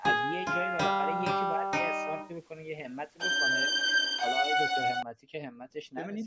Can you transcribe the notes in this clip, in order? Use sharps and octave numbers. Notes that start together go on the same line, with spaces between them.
G#4
F4
G3
G3
D#4
G6
F#5